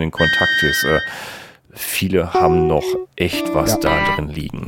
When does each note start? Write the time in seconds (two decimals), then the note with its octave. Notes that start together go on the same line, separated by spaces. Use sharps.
0.18 G6 A#6
2.35 F#4
3.33 D4 E4
3.86 G3 B5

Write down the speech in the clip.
in Kontakt ist, äh, viele haben noch echt was ja. da drin liegen.